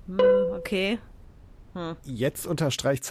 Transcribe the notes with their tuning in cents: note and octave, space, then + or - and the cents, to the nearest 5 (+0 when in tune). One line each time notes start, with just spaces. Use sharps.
B4 +35